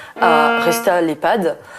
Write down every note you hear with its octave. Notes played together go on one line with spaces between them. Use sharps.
A#3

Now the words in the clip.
à rester à l'EHPAD,